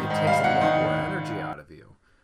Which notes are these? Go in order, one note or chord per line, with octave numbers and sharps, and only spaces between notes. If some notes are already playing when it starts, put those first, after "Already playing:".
Already playing: G#2 D#3 G3
G#2
G3 F5
G#2 F#5
D#3